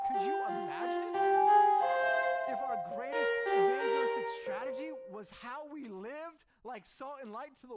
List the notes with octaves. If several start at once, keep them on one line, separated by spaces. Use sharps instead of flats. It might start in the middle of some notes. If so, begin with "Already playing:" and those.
Already playing: G5
G4
F4
F4
G4 G5
G#5
G#4
G5
C5 F5
E5
F5
G5
F5
C#5
A#4
G4
A#4
C5